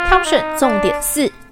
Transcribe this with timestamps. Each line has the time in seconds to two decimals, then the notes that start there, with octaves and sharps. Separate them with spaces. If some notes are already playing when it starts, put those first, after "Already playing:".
Already playing: F4
0.26 D#4
0.61 D4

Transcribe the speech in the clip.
挑选重点四：